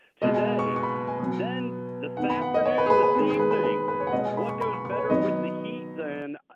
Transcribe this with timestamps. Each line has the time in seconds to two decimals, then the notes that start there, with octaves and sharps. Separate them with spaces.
0.22 B2 G#3 B3 D#5
0.34 G#5
0.59 C#6
0.76 C#6
0.83 B5
1.07 G#5
1.20 B2 F#3 B3
2.17 D#3 B3 F#5
2.30 B5
2.42 F#5
2.54 D#5
2.66 C#5
2.78 B4
2.86 G#4
2.90 B4
3.03 B4
3.14 D#3 G#3 B3 G#4
3.30 G#4
3.39 B4
3.51 B4
3.64 B4
3.88 B4
4.00 C#5
4.07 F#5
4.12 B2 G#3 B3 D#5
4.25 G#5
4.37 B5
4.49 C#6
4.61 B5
4.73 C#6
4.85 C#6
4.93 B4
4.98 C#5
5.09 D#3 F#3 B3 D#5